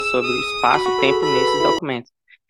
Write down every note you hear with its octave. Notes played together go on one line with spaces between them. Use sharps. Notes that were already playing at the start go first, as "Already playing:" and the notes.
Already playing: G#4 E6
D#6
F#4 B5
F#4
A4
G#4
A4 B5
B4
A4
E4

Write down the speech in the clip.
sobre o espaço-tempo nesses documentos.